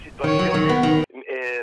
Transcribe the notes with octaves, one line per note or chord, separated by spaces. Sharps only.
D#3 C#5
F#3
D#3
B3
D#3